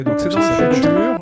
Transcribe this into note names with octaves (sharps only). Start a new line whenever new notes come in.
D4
E4
B3
C4
D4
E4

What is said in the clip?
Ok, donc c'est dans le futur.